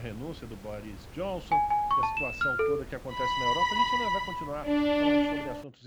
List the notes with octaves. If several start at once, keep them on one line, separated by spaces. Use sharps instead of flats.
G#5
G#5
C#6
A5
E7
F6
A4
B5
D4